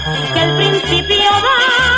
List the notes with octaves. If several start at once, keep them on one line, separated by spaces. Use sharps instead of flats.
D#3
D3
C3
D3
D3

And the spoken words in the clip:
que al principio da